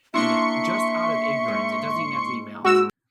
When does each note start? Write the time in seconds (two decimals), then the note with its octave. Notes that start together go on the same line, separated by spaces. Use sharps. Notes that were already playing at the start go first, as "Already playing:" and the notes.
0.14 A#3 D4 E4 E5 C6 C#6 C#7
1.48 G#2
2.65 G#2 F#4 E6